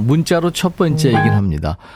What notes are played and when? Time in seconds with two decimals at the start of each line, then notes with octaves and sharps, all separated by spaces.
0.90 D#3
1.13 D#3 G#3 G5 G#6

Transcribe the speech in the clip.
문자로 첫 번째이긴 합니다.